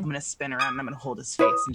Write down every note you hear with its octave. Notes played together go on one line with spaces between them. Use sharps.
D6 D#6 G#6
E4 B4 C#5 D#6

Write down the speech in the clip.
gonna spin around and I'm gonna hold his face and